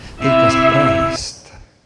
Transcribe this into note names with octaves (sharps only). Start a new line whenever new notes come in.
C3 E4 E5